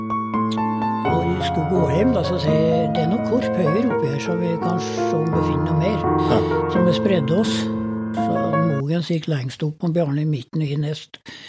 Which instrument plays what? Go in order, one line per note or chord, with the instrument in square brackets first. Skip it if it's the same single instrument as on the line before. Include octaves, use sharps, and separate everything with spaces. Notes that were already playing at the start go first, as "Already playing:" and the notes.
Already playing: [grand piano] A2 C#6
C#6
A2 C6
A5
A5
F2 C#3 F#5
F5
F2 C#3 D#5
C5
C#5
A2 D#5
F5
F#5
A2 D#5
C5
C#5
A2 A#4
A4
A2 F#4
F4
F2 D#3
F2 D#3 F#4
A4
A#4
A2 C5
A2
A2 F5
C#5
C#5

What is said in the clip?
og vi skulle gå hjem, da, så sier jeg det er noe korp høyere oppi her, så vi kan se om vi finner noe mer. Ja. Så vi spredde oss. Så Mogens gikk lengst opp, og Bjarne i midten og i nest.